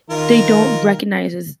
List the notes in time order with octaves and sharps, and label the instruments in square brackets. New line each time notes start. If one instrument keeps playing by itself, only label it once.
[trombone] D#3 [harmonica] F4 A#4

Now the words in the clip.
they don't recognize us.